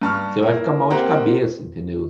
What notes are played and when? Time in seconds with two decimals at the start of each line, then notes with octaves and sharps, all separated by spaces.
0.02 G2 A5 C#6 F6
0.42 A#3 E4
0.90 A#3 C4 G4 F#5 G5 A#5